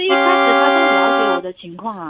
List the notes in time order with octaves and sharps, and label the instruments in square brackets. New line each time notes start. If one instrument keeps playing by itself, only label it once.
[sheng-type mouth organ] C#4 G4 F5 C6 D6